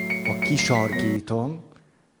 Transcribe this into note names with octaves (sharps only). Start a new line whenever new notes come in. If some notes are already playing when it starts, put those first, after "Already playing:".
Already playing: A2 F#3 C7
C#7
A2 F#3 C#7
C#7
C7
B6
B2 F#3 A#6